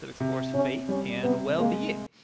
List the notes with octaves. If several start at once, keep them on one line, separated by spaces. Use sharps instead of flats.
C3
C3 C#4
G3 C#4
C3 B3
G#3 A#3